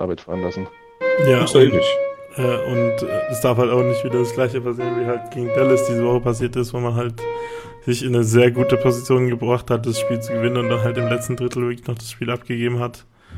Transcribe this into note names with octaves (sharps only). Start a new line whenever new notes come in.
A#4
C5
C#5
C5
C#5
D#5
C#5
A#4
F4
C#5
A#4
C#5
C#5
C#5
C5
D#5